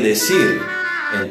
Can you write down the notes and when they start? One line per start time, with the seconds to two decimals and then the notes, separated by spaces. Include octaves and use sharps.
0.21 B4
0.32 D5
0.60 F4
0.67 F#4
0.84 F4
1.02 D4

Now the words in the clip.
decir en